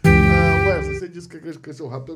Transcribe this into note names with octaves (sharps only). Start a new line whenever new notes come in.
C#2 F#2 E3 G4